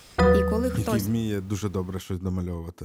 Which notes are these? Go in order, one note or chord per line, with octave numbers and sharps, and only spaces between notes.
D#2 F3 F#3 B4 D#6 A6